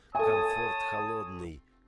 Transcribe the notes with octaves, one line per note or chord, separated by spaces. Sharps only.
A4 C#5 G#5 A5 D#6